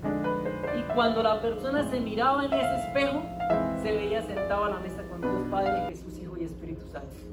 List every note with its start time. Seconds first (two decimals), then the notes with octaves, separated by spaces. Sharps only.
0.02 D3 G#3 D4
0.24 B4
0.45 C5
0.63 C5
0.67 D5
0.90 E5
0.97 F5
1.04 E5
1.77 A2 G#3 C4
2.52 E5
2.63 F5
3.40 F5
3.50 E3 G#3 C4 E5
4.37 D5
5.23 B2 B3 D4 B4
5.66 F5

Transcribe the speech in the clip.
Y cuando la persona se miraba en ese espejo, se veía sentado a la mesa con Dios Padre, Jesús Hijo y Espíritu Santo.